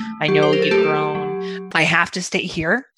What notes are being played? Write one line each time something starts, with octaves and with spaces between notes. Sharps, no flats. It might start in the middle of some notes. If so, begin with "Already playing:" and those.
Already playing: A3
F#3 G4
C5
A#4
A4
A3 G4
F#3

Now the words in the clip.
i know you've grown. I have to stay here.